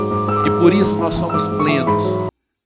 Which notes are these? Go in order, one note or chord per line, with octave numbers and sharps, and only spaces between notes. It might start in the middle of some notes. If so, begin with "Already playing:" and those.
Already playing: G#2 F#3 D6
G#2
G#2 E6
D6
G#2 E6
F#3
G#2
E3
E3
E6
G#2 D6
G#2
C#6
E3
G#2 B5
F#3